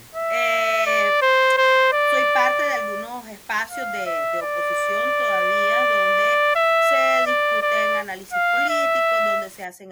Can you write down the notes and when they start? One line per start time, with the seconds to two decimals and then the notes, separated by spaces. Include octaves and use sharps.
0.15 E5
0.86 D5
1.22 C5
1.57 C5
1.93 D5
3.71 F5
4.06 E5
4.41 D5
6.56 E5
7.26 D5
7.62 D5
8.33 F5
8.69 E5